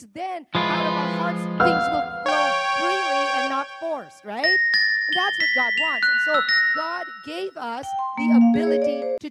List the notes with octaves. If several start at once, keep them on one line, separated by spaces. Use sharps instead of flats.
F3 G#3 E4 F4 B4
B4 F5 F#5 F6
C#5 G5
A#6
A6
G7
B6
F7
F#6
E6
A#6
G5
C6
A#3
F5
G#4
C#5
D5
C5